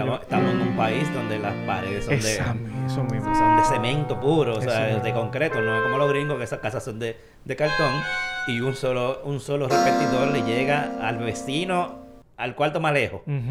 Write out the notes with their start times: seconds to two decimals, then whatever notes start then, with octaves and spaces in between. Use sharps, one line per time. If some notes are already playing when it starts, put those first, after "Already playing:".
0.27 F#3 G3 C4
0.71 F3 D4
1.40 A#2 A#4 D5
1.74 A#4
2.69 C3
3.24 D#4
3.70 B2
4.84 B2
5.51 A4 C5
7.63 C5 G#5
8.01 F#5
9.70 G3 A#3 C4 F4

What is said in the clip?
estamos, estamos en un país donde las paredes son Esa de eso mismo. son de cemento puro, o Eso sea, mismo. de concreto, no es como los gringos que esas casas son de, de cartón y un solo un solo repetidor le llega al vecino al cuarto más lejos.